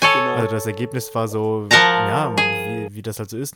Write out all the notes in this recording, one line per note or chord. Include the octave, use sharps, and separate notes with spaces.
A4 C#5 G#5
F3 A#4 F#5 A5 A#5
G#4